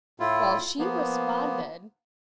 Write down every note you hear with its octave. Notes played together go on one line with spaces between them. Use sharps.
A2 E4 F4
F3 A#3 B3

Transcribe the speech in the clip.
Well, she responded